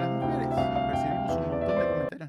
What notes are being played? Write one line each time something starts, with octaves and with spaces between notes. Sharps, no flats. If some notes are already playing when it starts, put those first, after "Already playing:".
Already playing: C3 E3 F5
D2 G5
E5
C2 F5
F5
C2 G5
F5
E2 E5
D5
E5
E2 D5
C5